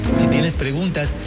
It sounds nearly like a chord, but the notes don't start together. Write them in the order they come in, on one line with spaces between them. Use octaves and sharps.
A#3 C4 E3 A#2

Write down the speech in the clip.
Si tienes preguntas,